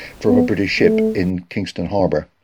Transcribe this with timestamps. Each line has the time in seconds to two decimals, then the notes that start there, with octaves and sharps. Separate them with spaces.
0.28 B3
0.80 A3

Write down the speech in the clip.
from a British ship in Kingston Harbour.